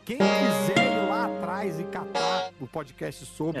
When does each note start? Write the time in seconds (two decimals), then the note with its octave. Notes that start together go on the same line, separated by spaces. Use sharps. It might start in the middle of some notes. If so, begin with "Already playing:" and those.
0.20 G3 G#3 A#3 C#4 D#5
0.76 D#4 F5
1.62 G4
2.15 A#3 C#4 F#5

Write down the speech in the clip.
Quem quiser ir lá atrás e catar o podcast sobre.